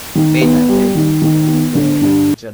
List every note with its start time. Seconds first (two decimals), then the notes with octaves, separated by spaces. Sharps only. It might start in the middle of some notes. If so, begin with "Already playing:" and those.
0.15 D#3
0.41 B3
0.68 G3
0.95 D#3
1.22 D#3
1.48 B3
1.75 D3
2.01 G2